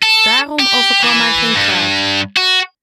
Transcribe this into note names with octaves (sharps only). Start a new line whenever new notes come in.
A4
G4
E3
G2
F#4